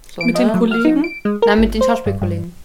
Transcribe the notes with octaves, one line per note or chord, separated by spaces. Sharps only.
D7
D#5
F#3
F6
D#4
D7
G#3
A#4
G1
C5
G2
G2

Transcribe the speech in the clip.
So, Mit ne? den Kollegen. Also, na, mit den Schauspielkollegen.